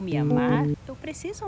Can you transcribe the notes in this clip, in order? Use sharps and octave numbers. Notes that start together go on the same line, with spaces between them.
D3
B3
D3